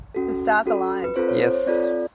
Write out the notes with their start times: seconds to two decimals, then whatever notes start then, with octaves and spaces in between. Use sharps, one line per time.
0.15 C#4 F#4 A4
0.66 C#4 F#4 A4
1.04 B4
1.16 C4 F4 A4 C5
1.29 C#5
1.42 C5
1.54 C#5
1.67 C4 F4 A4 D5
1.84 D5